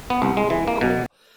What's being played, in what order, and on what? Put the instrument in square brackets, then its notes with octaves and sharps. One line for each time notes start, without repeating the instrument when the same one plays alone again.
[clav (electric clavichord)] B3
C2
G#3
E3
A#3
B2